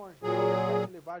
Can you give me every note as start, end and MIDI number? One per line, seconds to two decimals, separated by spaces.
0.23 0.84 46
0.23 0.84 54
0.23 0.84 68